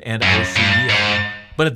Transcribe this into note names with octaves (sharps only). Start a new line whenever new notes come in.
F#2
G2
G#2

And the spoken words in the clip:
and our CEO. But at